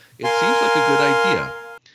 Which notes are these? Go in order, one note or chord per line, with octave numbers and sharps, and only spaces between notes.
A#4 F5 G#5 C6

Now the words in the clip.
it seems like a good idea.